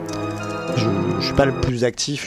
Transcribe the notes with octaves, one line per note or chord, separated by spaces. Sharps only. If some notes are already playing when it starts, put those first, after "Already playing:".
Already playing: G#2 E3
D#6
F6
F2 C3 E3 D#6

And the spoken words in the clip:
je, je suis pas le plus actif.